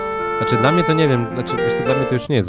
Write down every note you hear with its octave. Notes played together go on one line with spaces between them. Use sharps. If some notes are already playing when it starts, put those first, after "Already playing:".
Already playing: G3 A4
F4
G3
A3
C4
F3
A4
A#3 G4 A#4
D4 A4 C5